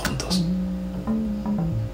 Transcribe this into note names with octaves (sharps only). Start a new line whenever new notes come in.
F#3
E3
F#3
A3
G#3
G#3
E3
A2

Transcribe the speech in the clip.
juntos.